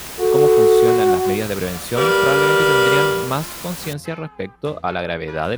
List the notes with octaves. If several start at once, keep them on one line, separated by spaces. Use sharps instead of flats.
F#4 A4
G3 A#3 B4